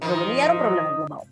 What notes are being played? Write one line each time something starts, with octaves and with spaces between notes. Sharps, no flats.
D#3 F3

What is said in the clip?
o problema. E era um problema global.